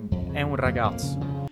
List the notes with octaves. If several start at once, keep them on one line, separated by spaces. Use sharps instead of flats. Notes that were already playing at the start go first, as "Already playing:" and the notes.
Already playing: G#3
F2
C#3
C#3
F2 A#3
F2 A#3
C#3
C#3 F3